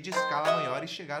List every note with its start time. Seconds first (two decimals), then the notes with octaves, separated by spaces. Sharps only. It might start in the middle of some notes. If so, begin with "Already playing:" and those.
0.12 D#3 C4 C5
0.45 G#3 F#4 D#5 E5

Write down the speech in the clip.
de escala maior e chegar